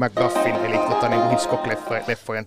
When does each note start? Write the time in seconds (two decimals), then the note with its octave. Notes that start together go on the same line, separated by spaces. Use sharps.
0.17 F3 D#5
0.35 C4 D#4 C5
0.55 F3
0.73 C4 D#4
0.92 F3 G#4
1.11 C4 D#4 F4
1.30 F3 D#4
1.49 C4 D#4
1.67 D#3
1.87 G3
1.90 A#3